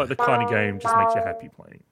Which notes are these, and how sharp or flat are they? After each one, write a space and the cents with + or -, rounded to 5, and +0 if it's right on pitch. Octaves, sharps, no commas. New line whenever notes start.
A#3 +40
A#3 -45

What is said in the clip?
like the kind of game just makes you happy playing.